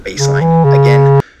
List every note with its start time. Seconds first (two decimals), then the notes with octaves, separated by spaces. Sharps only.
0.18 C#3
0.41 E3
0.65 C#3